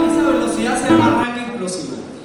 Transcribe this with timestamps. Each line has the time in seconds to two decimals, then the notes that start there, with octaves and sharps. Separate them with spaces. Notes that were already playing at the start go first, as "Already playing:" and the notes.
Already playing: D4 E4
0.89 E4
0.99 D#4
1.07 D4